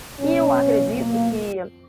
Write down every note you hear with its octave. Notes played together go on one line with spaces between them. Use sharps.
B2 F#3 A#3 C#4
A#3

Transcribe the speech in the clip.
E eu acredito que,